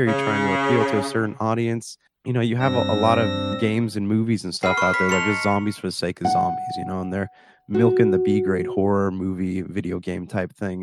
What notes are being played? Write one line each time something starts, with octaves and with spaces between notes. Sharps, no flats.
C#3
G2 C4 D4 E6 A#6
F#4 G#4 B4 F6 C7
B4 C5 C#6 F6
C#5 B6
D#4 A4 C6 C#7 F7
F#5
F#4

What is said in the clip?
Are you trying to appeal to a certain audience? You know, you have a, a lot of games and movies and stuff out there that are just zombies for the sake of zombies, you know, and they're milking the B grade horror movie, video game type thing.